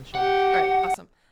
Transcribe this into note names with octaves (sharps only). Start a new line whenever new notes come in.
G4 F#5